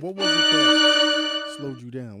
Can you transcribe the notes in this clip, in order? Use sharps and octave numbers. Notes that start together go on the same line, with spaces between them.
D#4 D5 F#6